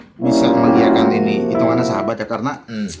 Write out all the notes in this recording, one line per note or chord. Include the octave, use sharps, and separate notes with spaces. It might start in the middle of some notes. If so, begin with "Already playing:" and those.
G3 A#3 C#4 D4 E4
F4
G4
F#4
F4
F#4
C3 F3 A#3
E4
E4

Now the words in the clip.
bisa mengiyakan ini hitungannya sahabat ya karena Hmm.